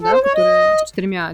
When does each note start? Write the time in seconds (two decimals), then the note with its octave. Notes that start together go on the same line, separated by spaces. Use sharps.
0.01 A4
0.12 C5
0.24 C#5
0.35 D#5